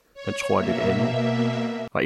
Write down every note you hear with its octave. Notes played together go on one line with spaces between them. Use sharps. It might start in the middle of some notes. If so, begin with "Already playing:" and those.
C#5
B2 A#3 E5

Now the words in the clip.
man tror, at et andet og